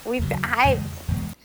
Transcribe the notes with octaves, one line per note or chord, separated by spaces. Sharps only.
E2 C#3 F#3
E2 C#3 G#3
E2 B2 G#3